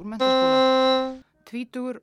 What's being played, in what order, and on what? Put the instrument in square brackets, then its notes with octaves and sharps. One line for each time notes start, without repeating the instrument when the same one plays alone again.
[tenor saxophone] C4